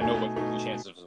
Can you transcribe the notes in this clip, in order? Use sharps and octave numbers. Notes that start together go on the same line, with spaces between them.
B2 A3 D#4 G#5
B2 A3 D#4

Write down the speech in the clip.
know what the chances